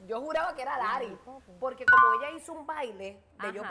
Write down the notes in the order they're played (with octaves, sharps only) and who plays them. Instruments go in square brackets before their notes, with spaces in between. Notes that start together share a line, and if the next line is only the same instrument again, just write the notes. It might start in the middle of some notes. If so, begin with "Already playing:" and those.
[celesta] F#6
C6
D6